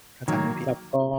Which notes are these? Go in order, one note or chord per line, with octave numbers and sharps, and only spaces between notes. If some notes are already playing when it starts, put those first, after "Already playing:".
D#3 F#3 A#3